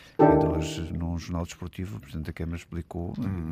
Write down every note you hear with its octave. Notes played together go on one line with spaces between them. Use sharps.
D#3 D4 E4 G4 A4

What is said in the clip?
Ainda hoje, num jornal desportivo, o Presidente da Câmara explicou uhum.